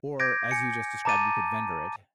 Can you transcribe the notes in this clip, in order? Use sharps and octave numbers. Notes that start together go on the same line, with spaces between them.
D6 G6 G#6 A#6 D7
G#5 C#7
A5 A#5 D6 A6 D#7